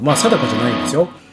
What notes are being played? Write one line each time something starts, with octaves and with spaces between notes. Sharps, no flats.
D#3 F3 A3 B3 C#4 D#4